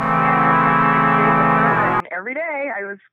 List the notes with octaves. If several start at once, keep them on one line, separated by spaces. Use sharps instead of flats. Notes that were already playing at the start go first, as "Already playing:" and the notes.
Already playing: C#3 E3 A3 C4
E4
B2 G#3 E4